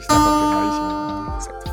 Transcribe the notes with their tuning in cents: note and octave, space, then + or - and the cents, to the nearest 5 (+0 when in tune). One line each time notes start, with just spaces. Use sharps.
D4 +40